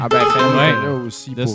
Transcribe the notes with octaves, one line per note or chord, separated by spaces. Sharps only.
A4
G#4
A4
C5